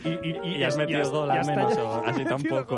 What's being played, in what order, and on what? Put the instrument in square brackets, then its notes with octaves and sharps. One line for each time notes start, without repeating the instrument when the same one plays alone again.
[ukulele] E4 C#5
G4 A#4
E4 D5
G4 A#4
E4 G5
A4 G#5
E4 A#5